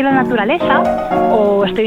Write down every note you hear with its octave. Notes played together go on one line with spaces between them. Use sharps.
D#2 D#3 F#3
D#2 D#3 F#3 C5 D#5
C#5 F5
D#5 F#5
D#5 F#5
D#2 D#3 F#3 C#5 F5
F#3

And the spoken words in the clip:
en la naturaleza o estoy